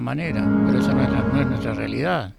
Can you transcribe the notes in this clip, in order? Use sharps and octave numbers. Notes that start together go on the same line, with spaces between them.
G#1 F2 A2 G#3 A#3 C#4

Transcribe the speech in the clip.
manera, pero esa no es, no es nuestra realidad.